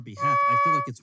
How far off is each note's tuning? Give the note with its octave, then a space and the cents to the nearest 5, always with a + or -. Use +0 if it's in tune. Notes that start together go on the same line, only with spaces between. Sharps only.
C#5 +40